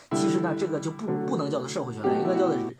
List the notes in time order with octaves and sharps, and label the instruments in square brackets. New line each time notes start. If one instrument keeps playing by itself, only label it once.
[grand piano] D3 G3 E4
D3 F#3 A3
B2 F#3 A3 G4
F#4
E4
F#4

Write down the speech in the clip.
其实呢，这个就不不能叫做社会学类，应该叫做